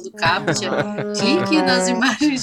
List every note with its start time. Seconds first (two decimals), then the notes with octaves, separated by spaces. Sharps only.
0.14 G#3
0.84 G#3
1.19 G3
1.53 F#3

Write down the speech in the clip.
do CAPTCHA, clique nas imagens